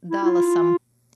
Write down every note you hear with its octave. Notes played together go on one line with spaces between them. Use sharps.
E4
F4